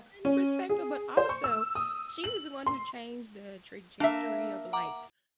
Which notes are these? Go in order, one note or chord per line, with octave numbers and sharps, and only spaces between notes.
C#4
G#4
C5
C#6
E6
D#6
F#7
C6
A#3 D4 E5 A5
F#5 A#5 D6